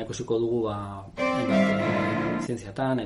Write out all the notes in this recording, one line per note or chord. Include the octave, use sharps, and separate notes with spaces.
C4 C5 D5
D#3 G3 E5 F5
A#2 D3 F3 G#3 E4 F4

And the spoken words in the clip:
ikusiko dugu ba, hainbat e, zientziatan